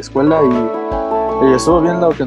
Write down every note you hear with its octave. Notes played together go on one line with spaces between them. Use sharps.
B4
C#5
A3 D5
A3 E5
E4 F#5
C#4 G5
A3 A5
A3 C#6
E4
C#4
A3